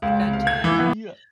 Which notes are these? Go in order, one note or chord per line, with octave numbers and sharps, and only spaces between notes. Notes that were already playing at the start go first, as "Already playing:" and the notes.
C#2
F5
G#6
E3
B3